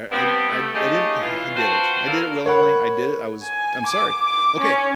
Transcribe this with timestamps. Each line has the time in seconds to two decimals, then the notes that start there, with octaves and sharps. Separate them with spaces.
0.11 G2 B3 C4
0.49 G3 A3
0.74 A3 C#4 D#4 F4 G4 G#4
1.22 E3 F4
1.56 C4 D4 F4 F#4 B4 C5
2.07 B2 A#3 A4 A#4 D5 F5
2.46 A#4 C#5 F#5 B5
3.43 G#5
3.87 D6
4.19 D6
4.61 C#4